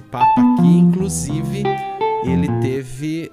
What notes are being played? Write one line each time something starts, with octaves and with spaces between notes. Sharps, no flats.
A5
B3
F3
E2
C#2
G4
A4
F2
A#2